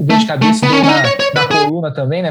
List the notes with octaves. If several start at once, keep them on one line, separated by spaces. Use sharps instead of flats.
A3
A3
B3
C#4
C#4
D#4
C#5
C#5
B4
G#4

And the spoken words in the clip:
de dor de cabeça e dor na, na coluna também, né?